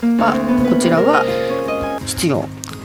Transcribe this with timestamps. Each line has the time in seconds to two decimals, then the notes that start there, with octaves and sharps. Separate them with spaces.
0.02 A#3
0.18 D2
0.32 C4
0.48 B3
0.65 B4
0.82 C3
0.97 A#4
1.13 D#5
1.27 F4
1.50 C#4
1.68 D#5
1.83 G#5